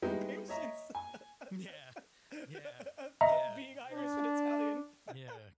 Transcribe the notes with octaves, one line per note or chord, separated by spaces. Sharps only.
G3 G#3 B3 D#4 E4 G4
C#5 D#5 E5 A#5
G#5
D#5 E5 A#5
D4